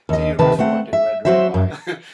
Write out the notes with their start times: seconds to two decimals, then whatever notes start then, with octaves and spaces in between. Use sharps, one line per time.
0.09 D#2 D#5
0.39 D2 C3 D#3 B4 A5
0.59 A3 C4 F#5
0.93 E5
1.25 F#3 A3 C4 F#4 C5 E5
1.54 F#2